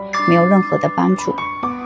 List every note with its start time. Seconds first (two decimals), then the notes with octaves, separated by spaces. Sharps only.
0.13 D6 A6 C7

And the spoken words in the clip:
没有任何的帮助？